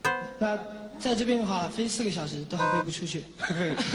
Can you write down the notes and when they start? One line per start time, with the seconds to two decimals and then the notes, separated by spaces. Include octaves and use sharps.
0.05 B3 C5
2.59 D#4 B4 C5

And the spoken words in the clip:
那在这边的话，飞四个小时都还飞不出去。